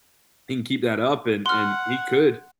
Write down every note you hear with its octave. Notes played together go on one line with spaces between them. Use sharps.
F#5 C6 F6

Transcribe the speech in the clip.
He can keep that up, and and he could